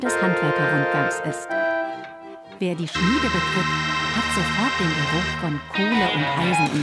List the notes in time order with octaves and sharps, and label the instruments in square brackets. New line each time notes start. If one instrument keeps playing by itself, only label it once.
[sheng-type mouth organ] F4 A4 A#4 C5 D#5 F5
E4 G5
[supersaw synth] D#2 C6 E6 G6 A#6 E7
[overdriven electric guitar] D#4
F#4 B4
G#3
C#3
D#2 G3
G#5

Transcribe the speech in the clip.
des Handwerkerrundgangs ist. Wer die Schmiede betritt, hat sofort den Geruch von Kohle und Eisen in